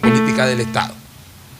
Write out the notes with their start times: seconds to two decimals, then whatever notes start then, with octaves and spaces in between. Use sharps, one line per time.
0.03 A3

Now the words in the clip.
política del Estado,